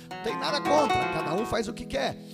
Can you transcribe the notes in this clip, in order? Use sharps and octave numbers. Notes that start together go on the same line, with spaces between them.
F#3
F3
F3
A2 F#4
A4
A2
F#4
F3
A2
A2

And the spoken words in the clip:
Não tem nada contra, cada um faz o que quer.